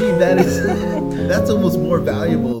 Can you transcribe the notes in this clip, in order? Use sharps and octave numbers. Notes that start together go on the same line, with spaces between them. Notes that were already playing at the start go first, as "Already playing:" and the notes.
Already playing: B4
F3
C#3
F2
G#3
F3
C#3
F2
G#2 C#5
A#3
F#3
G#2
G#2
A#3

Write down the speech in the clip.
me, that is that's almost more valuable